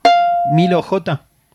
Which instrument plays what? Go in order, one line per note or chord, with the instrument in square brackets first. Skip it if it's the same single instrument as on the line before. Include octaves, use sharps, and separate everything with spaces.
[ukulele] F5